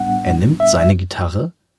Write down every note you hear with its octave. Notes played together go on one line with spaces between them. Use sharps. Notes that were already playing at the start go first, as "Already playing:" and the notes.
Already playing: A2 G3 B3 D4 F#5
E5